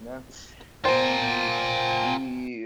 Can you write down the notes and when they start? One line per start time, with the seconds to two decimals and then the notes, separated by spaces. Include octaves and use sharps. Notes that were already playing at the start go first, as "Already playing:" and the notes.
0.85 F4 A#4 C5 G5 G#5